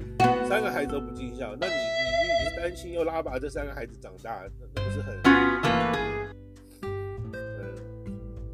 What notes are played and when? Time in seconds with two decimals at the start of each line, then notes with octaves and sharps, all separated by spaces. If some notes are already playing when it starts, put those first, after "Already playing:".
0.20 B3 F#4
1.63 E5
4.77 C5
5.24 B3 C#4 F4 F#4
5.63 E3 A3 A#3 B4
5.93 G#4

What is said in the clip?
三个孩子都不尽孝，那你你你你是单亲又拉拔这三个孩子长大，那那不是很，嗯，